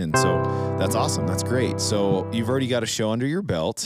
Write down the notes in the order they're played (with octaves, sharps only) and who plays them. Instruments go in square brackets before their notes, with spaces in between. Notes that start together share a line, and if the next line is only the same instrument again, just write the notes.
[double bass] G2 E3 [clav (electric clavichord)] C3 C5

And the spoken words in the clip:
And so that's awesome. That's great. So you've already got a show under your belt.